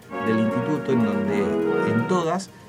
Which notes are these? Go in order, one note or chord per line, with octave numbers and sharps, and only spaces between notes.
F#3 A#3 C#4 C#5
F#3 A#3 C#4 A#4
E3 A#3 C#4 A#4
E3 G#3 B3 G#4
D#3 F#3 B3 A#4